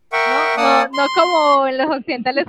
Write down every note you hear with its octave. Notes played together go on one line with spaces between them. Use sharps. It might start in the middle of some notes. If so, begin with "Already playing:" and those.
A#4 E5 F#5 G5 C#6
A#3 D5 F#5 A5 D#6
C6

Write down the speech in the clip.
¿no? No, no como en los occidentales